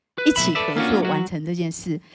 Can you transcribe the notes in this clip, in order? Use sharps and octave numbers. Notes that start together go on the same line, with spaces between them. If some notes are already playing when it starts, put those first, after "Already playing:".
B4
B1 E5 B5
A4 B4 D5 E5
A#3 C#4 D4 F4 F#4
F#3 F#4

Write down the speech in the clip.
一起合作完成这件事。